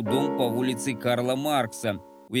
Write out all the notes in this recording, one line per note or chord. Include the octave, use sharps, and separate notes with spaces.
G#3 C#4 F4 A4 A#4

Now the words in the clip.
дом па вуліцы Карла Маркса, у